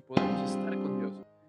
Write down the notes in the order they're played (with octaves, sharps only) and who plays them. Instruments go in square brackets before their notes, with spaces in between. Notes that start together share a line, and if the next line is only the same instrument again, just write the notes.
[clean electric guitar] G3 C4 D4 F4 G4 G#4